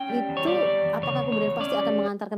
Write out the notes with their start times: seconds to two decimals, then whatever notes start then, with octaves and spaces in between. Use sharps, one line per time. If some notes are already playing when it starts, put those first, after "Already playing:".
Already playing: C#4 G5
0.09 G3
0.29 E2
0.37 C#5
0.47 G3 D5
0.67 E2
0.85 E2
1.03 C#3 C#5
1.23 E2
1.32 C#5
1.41 E2
1.60 C#4 D5
1.79 G3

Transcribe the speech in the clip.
itu apakah kemudian pasti akan mengantarkan